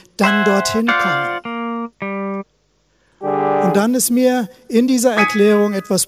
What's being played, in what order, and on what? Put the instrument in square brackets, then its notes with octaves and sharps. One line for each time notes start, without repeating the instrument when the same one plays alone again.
[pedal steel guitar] C5 E5 F#5 G#5
F4 C5 D5 F5 F#5
A#3
G3
[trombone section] D3 G3 G4 G#4
[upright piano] D#6 G#6 B6 C#7 D#7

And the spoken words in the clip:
dann dorthin kommen. Und dann ist mir in dieser Erklärung etwas